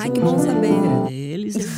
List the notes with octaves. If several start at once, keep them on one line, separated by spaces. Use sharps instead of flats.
B3
F3
D4
A3
G3
C3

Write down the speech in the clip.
Ai, hoje, que bom né? saber. É, eles.